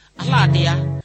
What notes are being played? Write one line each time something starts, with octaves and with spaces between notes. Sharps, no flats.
F#2 C#3 E3